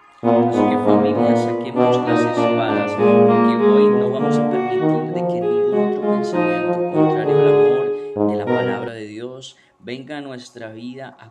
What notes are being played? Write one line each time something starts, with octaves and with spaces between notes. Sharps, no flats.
A#2 B3
G#2 B3
G#2 A#3
A#2 B3
B2 D4
A#2 D#4
A#2 D4
G#2 D4
A#2 G#3
A#3
G#3
B2
D3 A#3
F#4
D#3
F3
G#4
G#3 F#4
G#3 F4
F3 D#4
F3
D#3 F#4
D3 G#4
G#2
B2 A#4